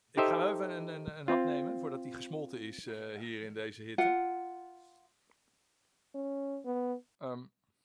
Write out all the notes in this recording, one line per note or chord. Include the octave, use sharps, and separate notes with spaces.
D#4 G4 A4 C5 D#5 E5
C4 F4
F4 F#5
C#4
B3